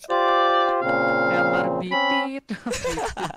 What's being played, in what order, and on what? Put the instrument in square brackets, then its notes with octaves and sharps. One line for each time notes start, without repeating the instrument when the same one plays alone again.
[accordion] F4 G4 C5 [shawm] D5
[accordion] A#2 C#3 C4 [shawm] F5
[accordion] C4 C#4 [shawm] B5